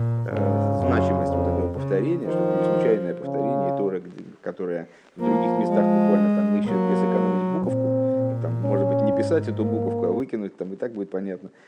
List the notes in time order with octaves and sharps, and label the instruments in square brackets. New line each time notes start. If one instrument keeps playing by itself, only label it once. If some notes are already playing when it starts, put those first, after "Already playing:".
Already playing: [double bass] A#2
[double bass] G#2 [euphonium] C#3
[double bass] F#2
F2
C#3
[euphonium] D#3 [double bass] F3
[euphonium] C#3
[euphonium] F3 [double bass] A#3
[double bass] G#3
[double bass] F#3 [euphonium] A#3
[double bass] A#2 [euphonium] C4
[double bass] A#2
[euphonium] C#4
[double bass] G#2
[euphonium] A#3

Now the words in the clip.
э, значимость вот этого повторения, что это не случайное повторение, и Тора, которая в других местах буквально там ищет, где сэкономить буковку, там, может быть, не писать эту буковку, а выкинуть, там и так будет понятно.